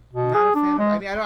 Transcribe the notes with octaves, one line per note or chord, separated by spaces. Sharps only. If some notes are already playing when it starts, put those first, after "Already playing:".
B2
G#4
D4
G#3